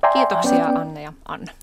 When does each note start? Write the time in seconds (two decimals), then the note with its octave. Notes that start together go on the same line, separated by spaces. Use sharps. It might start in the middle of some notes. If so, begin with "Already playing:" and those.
0.03 D5 E5 G5 G#5 A#5 C6
0.44 B3 C#4 D5 G5